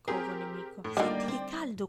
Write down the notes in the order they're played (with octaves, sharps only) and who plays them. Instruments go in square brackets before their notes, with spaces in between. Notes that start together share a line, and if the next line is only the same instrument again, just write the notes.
[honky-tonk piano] C4 G4 A#4 [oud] G#4
[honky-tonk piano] A2
[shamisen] D3 D#3 [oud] G3 A#3 [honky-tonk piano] D5 G5
[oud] C4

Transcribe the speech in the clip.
covo nemico. Senti che caldo